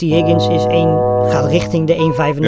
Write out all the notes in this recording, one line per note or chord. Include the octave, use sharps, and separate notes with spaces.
G#2 B2
B4